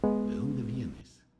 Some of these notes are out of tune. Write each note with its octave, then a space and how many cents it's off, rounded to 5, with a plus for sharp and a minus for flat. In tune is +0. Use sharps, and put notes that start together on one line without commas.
G#3 +5 B3 +0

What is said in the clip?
¿de dónde vienes?